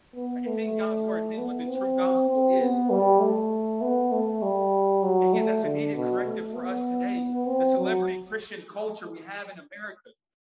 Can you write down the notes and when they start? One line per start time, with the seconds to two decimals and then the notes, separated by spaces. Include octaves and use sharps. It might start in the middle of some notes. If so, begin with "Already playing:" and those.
0.16 B3
0.46 A3
1.38 B3
1.68 C4
2.29 C4
2.60 B3
2.90 G3
3.20 A3
3.81 B3
4.12 A3
4.42 G3
5.03 F#3
5.33 A3
5.64 D3
5.95 B2
6.25 A3
6.55 B3
7.46 C4
7.77 F#3